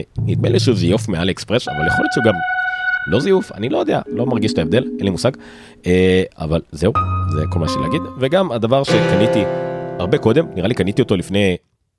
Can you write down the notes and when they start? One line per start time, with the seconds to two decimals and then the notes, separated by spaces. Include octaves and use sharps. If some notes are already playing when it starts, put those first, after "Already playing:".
0.17 A2 C#3 E3 A#3
1.67 F#5
4.06 A#3 B3 D4 G#4
6.95 F#2 D#6
7.67 C4 C5 C6
8.87 C3 E3 F3 G3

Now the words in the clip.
נדמה לי שהוא זיוף מאלי אקספרס אבל יכול להיות שהוא גם לא זיוף אני לא יודע לא מרגיש את ההבדל אין לי מושג אבל זהו זה כל מה שיש להגיד וגם הדבר שקניתי הרבה קודם נראה לי קניתי אותו לפני